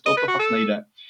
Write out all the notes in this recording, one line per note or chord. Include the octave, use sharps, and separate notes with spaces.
D#5
B4
F#4
A4